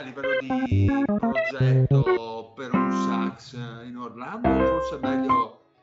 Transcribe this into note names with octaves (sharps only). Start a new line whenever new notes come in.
C5
C4
G2
C#4
G#3
A#3
E5
C3
C#3
F#4
G3 C4 F4 G4
C2
C5
C4
C6